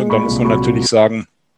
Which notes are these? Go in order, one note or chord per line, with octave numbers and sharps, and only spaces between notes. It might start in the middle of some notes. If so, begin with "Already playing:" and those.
Already playing: G#3
A#2 B5 C#6
C2
F#3 B5 C#6
A#3